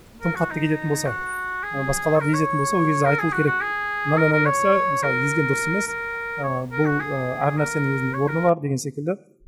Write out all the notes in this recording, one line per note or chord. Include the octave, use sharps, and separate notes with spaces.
A#4
F#4
D#4
F#4
G#4
C#5
A#4
C#5
A#4
G#4
F#4
F#4
G#4
A#4
A#4
C#5
A#4
A#4
C#5
A#4
F#4
G#4
A#4
C#5
A#4